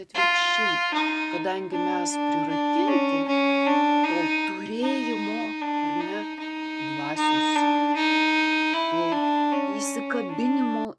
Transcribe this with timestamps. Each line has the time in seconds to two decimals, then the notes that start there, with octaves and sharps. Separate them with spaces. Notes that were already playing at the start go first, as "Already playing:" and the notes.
0.15 F4
0.93 D#4
1.71 D4
2.10 D4
2.49 D4
2.88 C#4
3.27 C#4
3.66 D4
4.05 D#4
4.82 D#4
5.61 D4
6.00 D#4
6.39 D#4
7.17 D#4
7.56 D4
7.95 D#4
8.73 E4
9.11 D4
9.51 C#4
10.29 D4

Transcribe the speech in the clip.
atvirkščiai, kadangi mes prirakinti to turėjimo, ar ne, dvasios, to įsikabinimo